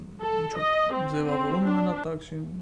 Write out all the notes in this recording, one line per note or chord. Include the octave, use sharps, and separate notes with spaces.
A4
D#5
C4
C4
D4